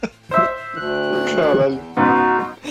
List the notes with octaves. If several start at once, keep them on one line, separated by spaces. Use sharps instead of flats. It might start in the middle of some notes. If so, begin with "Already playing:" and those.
C5 E5
D2 F#6
E2
G#2 C#3 B3 D#4 F#4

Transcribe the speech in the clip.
Caralho.